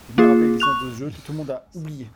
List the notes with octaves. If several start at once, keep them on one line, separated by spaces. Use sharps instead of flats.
A#3 F4 G#4
C#6 F#6 F7